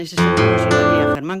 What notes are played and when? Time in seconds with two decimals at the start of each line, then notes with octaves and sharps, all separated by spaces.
0.17 F2
0.37 A2
0.71 D4